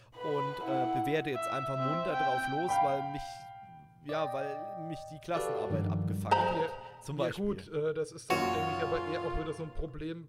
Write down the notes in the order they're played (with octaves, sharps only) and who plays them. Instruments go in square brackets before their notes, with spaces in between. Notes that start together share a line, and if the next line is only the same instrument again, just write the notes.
[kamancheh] B4 B5
E4 F#5
[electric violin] E5
C4 E5
G5
[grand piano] F5 G5 B5
[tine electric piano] D5 D#5 G5
F#4 G4 A4 B4 D5 F5
G2 D#3 F3 G3
[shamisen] C5 A#5 B5
[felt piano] F#2 A#2 [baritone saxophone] F4 [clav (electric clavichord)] F#4 [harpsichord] C#5